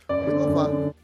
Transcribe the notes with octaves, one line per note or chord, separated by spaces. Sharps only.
F#2 D5
D3
F#2
D3